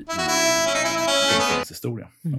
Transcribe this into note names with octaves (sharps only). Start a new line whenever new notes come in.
E4
F#4
E4
C#4
D#4
E4
E4
C#4
A3
B3
G#3